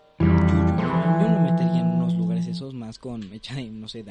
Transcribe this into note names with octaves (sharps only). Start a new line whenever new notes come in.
F2 E3 G3
E3 F3 A4 C6